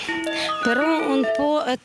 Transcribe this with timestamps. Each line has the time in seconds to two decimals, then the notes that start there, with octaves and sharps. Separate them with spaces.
0.09 E4
0.26 D#5
0.49 D#6
0.63 F#6
0.81 E4
0.99 A4
1.24 E5